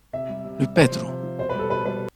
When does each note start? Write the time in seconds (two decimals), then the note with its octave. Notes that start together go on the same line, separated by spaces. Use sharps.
0.13 C3 E5
0.29 G3
0.45 C3
0.61 G3
0.75 C3 C5
0.92 F3
1.07 C3
1.23 F3
1.38 B2 C5
1.49 B4
1.54 G3
1.59 A4
1.70 B2 B4
1.85 G3 B4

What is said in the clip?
lui Petru,